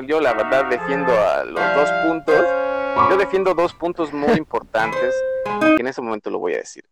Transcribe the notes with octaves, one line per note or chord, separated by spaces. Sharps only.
D#4 F#4 E5 F5
F3 G#4 A4 A5
F3 G3 E4 F5
C#4 C5 F5
B5 C#6 D6
E3
C5
G#3
D#4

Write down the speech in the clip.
Yo la verdad defiendo a los dos puntos, yo defiendo dos puntos muy importantes que en ese momento lo voy a decir.